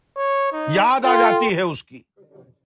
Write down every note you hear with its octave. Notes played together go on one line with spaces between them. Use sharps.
C#5
D#4
F4 A4 G5 C6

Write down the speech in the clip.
یاد آ جاتی ہے اس کی۔